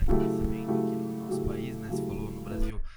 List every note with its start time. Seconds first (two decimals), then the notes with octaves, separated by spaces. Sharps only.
0.08 C#3 F#3 A3 E4 G4
0.68 C#3 F#3 A3 E4 G4
1.29 C#3 F#3 A3 E4 G4
1.89 C#3 F#3 A3 E4 G4
2.49 A3 E4 B4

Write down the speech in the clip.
em crescimento aqui no nosso país, né? Você falou no Brasil,